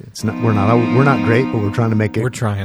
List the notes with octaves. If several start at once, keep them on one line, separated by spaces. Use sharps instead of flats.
F3 B3 D#4